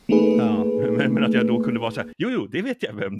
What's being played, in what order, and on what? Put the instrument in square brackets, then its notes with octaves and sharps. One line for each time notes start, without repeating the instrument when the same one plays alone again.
[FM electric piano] A3 A#3 D#4 G#4 B4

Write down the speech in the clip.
ja. Men, men att jag då kunde vara så här, jo, jo, det vet jag vem